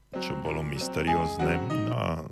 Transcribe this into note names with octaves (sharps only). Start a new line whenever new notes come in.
F#3 C4
A#2
F#3
C4
C#2 G#4 G#5
C#3 F#3 C4 F#4 F#5
D#4 D#5